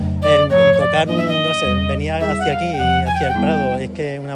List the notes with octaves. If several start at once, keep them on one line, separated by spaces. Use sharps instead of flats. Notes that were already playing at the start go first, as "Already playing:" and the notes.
Already playing: F2 C#3 F#3 A3
D5
G#2 F3 A3 C#5
C#5
D5
F#3 A#3 D4 F4 A#4 D#5
E5
D#5
E2 B2 G3
G3 C4 E4 G#4 E5
F#5
F5
G5
E2 C#3 F3 F#5
G#5
G5
F#5
G5
A#2 G3 B3 E4